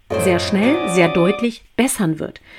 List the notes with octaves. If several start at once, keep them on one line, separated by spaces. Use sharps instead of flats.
F#2 A2 C4 F4 A4 C5 C#5 D#5
F#3 C#4 F#4 D5 D6 D#6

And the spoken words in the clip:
sehr schnell, sehr deutlich bessern wird.